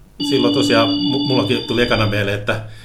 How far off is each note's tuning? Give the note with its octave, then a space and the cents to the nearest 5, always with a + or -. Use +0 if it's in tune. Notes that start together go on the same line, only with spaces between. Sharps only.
D4 -25
D4 +15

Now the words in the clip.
silloin tosiaan, mullakin tuli ekana mieleen, että